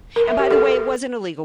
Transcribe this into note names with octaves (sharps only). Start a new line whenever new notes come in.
A#4
E5
G4
A4